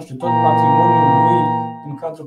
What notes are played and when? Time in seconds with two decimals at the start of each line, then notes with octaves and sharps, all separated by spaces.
0.23 A#2 E3 A#3 G5 A#5